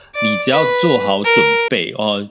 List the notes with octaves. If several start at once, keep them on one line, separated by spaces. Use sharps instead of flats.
D5
B4
A#4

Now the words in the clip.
你只要做好准备哦。